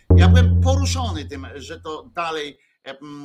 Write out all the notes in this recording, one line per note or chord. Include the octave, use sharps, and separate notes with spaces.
F2